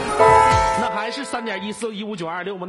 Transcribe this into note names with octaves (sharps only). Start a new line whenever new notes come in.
A4 C5 E5 B5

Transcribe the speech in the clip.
那还是三点一四一五九二六吗？